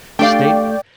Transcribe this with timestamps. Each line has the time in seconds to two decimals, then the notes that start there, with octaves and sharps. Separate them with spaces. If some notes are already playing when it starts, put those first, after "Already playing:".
0.19 A3 D4 G4 D5 F5 G5